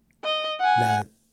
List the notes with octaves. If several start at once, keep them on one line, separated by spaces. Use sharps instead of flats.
D#5
F#5 G#5